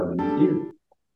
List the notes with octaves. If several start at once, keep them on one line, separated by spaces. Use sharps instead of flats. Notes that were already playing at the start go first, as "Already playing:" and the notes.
G3 D4 A4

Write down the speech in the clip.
à domicile.